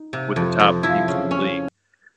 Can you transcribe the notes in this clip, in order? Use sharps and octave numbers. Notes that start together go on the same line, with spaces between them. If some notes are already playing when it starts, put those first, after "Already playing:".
Already playing: D#4
C3
F2
F2
F3 E4
C#3
C#4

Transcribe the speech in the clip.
with the top teams in the league.